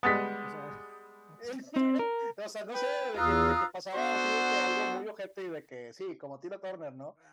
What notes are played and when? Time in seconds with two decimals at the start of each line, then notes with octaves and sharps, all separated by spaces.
0.03 G3 G#3 B3 D#6 A6 B6
1.76 C4
1.99 A#4
2.74 B4 G5
3.18 E2 F4 F5 A#5 D#6 E6 F#6
3.95 B3 D4 F#4 A4 C5